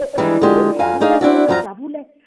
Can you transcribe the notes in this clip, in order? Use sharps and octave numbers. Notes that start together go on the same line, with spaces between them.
D#3 E3 G3 G#3 D4
D3 F3 G#3 G4
F2 F5 G#5 A#5
A3 D4 D#4 G#4 F5
C4 D4 E4 F#4
F2 F3 F#3 F4 A5 A#5